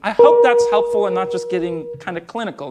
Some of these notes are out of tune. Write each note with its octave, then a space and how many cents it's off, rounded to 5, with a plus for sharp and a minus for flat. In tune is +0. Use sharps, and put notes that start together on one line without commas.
A#4 +35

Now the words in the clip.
I hope that's helpful and not just getting kind of clinical.